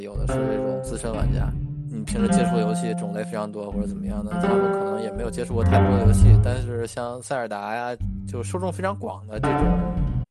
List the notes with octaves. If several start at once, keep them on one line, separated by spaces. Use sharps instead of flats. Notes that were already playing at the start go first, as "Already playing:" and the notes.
C3
B2
C3
D3
D#3
D3
C3
D3
G#3
G3
F3
G3
G#3
F3
G3
F3
G2
F2
G2
G2
G2
G#2
G2
C3
D3
F3
F3
D3
B2